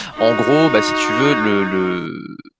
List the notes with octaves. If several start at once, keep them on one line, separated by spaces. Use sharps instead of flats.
D#4 F#4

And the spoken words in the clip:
En gros, bah, si tu veux, le, le...